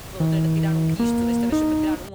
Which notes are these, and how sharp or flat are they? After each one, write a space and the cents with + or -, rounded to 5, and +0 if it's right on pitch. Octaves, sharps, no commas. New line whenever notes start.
E3 -45
A#3 +15
D#4 -5